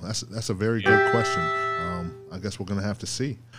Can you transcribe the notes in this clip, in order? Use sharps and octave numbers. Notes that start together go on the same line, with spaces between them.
G4 E5 A5